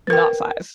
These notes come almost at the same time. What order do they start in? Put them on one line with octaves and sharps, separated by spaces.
B4 A#4 G5